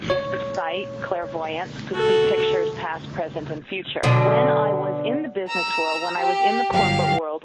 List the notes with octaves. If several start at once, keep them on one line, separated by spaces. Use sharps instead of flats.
C#5
F#4 A4
B2 D3 F#3
A#5 E6
G4
G1 F#3 G4 F5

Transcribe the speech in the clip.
gift of sight, clairvoyance, to see pictures past, present, and future. When I was in the business world, when I was in the corporate world